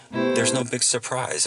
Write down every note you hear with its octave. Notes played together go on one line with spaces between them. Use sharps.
B2 A3 E4 G4 C5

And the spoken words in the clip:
there's no big surprise.